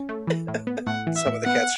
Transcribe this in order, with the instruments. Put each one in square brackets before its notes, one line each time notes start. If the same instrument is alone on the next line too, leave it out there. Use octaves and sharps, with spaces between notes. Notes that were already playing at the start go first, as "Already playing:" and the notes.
Already playing: [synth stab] C#4
A3
E3
A2
B3
[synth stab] A2 [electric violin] F#5
[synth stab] E3
[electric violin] E5
[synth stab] A2
[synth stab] B3 [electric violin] F#5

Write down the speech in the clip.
Some of the cats